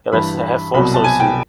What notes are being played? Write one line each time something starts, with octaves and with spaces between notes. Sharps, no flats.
G2 E3 B5
C2 B2 F#3 B5
A5
G#5
G5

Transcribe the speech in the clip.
Elas reforçam esse.